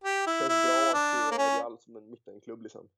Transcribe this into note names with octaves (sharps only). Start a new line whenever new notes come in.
G4
E4
E4
D4
A#3
C#4